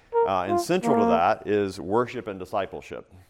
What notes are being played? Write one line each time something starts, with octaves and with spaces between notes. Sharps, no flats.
A#4
F4
A#3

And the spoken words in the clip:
Uh, and central to that is worship and discipleship.